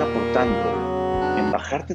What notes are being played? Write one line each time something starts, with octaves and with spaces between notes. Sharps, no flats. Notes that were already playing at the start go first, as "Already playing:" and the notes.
Already playing: A#2 G3 A#3
C#3 F#3 B3
D4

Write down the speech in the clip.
aportando en bajarte